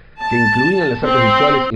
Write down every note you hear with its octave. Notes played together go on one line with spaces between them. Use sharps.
A5
C4